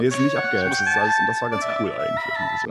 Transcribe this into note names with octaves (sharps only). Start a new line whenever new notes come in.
C#5
F#5
G5
A5
D5
E5
E5
B5
A5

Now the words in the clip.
Nee, ist nicht abgehetzt. Muss, das ist alles, und das war ganz ja. cool eigentlich, muss ich sagen.